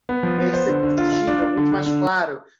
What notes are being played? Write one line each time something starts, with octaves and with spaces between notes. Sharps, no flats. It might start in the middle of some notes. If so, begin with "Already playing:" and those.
B3
F3
B3
C5
D3
D3
F4
F4
D4
D4
D3
D3
D3